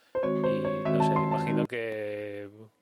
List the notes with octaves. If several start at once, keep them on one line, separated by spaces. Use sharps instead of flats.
C5
D#3 G#3 C4 F#4 C#5
C5
C#5
D#3 G#3 C4 F#4 E5
A5
C6
A5
D#3 G#3 C4 D#4 F#4